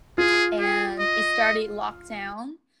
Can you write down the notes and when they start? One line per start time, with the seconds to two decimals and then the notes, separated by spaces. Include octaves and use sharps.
0.18 F4 G#4
0.59 G#4
0.99 D#5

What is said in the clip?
and it started lockdown